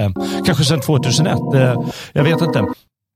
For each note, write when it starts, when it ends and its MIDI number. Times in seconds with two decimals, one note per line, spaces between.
0.16 0.53 55
0.16 0.53 61
0.16 0.53 65
0.66 0.88 72
0.66 0.88 73
0.95 1.91 48
0.95 1.91 51
0.95 1.91 53
0.95 1.91 58
0.95 1.91 59
2.19 2.73 59
2.19 2.73 60
2.19 2.73 63
2.19 2.73 70
2.19 2.73 71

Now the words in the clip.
Mm. Kanske sedan 2001. Jag vet inte.